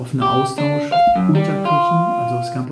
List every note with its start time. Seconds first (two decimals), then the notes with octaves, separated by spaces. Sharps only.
0.22 G4
0.58 D4
0.92 F5
1.15 F#2
1.35 G3
1.65 F4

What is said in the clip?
offene Austausch unter Köchen. Also es gab